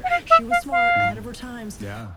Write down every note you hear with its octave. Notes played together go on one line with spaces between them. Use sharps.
F#5
F5
E5
F5
F5